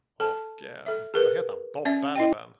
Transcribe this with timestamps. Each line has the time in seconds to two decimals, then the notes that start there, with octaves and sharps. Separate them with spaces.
0.20 A4 A5
0.86 A4 E5
1.14 G#4 A#4 B4
1.85 C#4 D5 E5
2.16 E4 D#5 G5